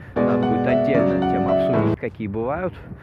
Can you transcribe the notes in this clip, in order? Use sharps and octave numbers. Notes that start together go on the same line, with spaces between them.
B2 G#3 D5
F#5
E5
C#3 F#3 D5
F#5
E5
A2 E3 G#3